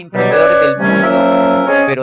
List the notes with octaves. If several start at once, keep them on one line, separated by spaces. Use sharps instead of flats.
B2 F#3 G3
C#4 B4 C#5 D5
C3 D#3 G3 A3 C#4
F3 F#3 A#3 C#4 A#4 E5
C4 C#4 G#4 C#5 D#5 G#5